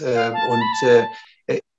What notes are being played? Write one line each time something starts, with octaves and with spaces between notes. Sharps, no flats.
F5
A5
A5
B5
A5